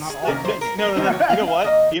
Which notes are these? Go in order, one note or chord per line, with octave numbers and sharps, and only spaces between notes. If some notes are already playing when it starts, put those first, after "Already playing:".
G#4
C3 D#3 A#3 C#4 A#4
C5
A#4
A#4
F2 D#3 A#3 C5
C#5
F5
F5
G#2 D#3 A#3 D#5